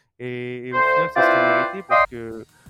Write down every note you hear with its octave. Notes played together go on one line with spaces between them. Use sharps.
D2 C5
C4 E4 F4 B4 C5 D5
D5 D#5 F5 G5 C6 D#6